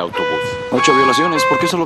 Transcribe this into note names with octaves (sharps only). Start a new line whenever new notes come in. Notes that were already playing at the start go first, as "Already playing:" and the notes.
B4
G#5 C#6
C5